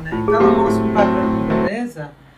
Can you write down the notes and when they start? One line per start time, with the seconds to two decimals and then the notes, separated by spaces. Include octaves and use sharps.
0.12 A2 F4
0.28 G#4
0.40 F#3 A3 C4 G4
0.67 A2
0.95 F#3 A3 C4
1.23 A2
1.50 F#3 A3 C4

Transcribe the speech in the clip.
né? Então ela mostra um padrão de beleza,